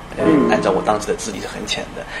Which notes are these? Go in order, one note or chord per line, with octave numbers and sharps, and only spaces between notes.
G#2 F3 G#3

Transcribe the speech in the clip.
呃，嗯按照我当时的资历是很浅的，